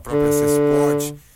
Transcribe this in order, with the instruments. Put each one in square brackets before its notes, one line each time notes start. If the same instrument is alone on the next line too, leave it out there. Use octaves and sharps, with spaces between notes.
[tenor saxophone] D3